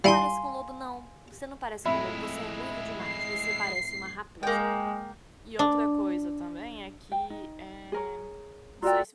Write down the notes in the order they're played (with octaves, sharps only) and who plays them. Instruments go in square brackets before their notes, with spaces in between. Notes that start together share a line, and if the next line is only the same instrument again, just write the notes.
[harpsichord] G3 E4 [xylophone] F5 G#5 C6
[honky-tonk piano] F2 A2 A3 [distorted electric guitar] G#3 E4 [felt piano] E5 B5
[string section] C7
[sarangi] G#3 [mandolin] A#3 G5
[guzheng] D4
[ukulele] G5
D#4
G#4 A#4 C#5
[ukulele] F4 F#4 G5 [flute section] D5 A#5 E6